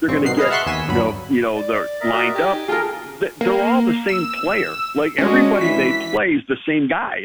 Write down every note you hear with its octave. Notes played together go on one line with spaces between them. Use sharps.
A1 G2 D3 C4 C#6
C2 B2 D#3 F#5 C7
G#4 B4 D#5 F5
E5 F#5 A5 C6 C#6 F#6
D#2 B3 G#5 E6 B6
D2 G2 F#3 G3 B5
D5
A#4 D#5 E5
F#4
G4 G5 G#5
D#4
F4 G#4 A#4 A5
A#3
E6
G#3 C#4 D4 F#4
E3 B6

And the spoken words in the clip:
They're going to get, you know, you know, they're lined up. They're all the same player. Like everybody they play is the same guy.